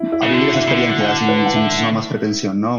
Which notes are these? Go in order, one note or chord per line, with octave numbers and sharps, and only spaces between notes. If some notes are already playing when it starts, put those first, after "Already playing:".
Already playing: E4
E4
C#3
D3 F#4
E5
C#3
D3
F#5
B4
F#5
E5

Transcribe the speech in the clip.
a vivir esa experiencia sin, muchísima más pretensión, ¿no?